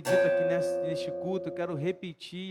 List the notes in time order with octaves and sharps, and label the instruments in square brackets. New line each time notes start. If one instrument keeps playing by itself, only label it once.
[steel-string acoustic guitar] F2 F3 B3 C#5 G5 A5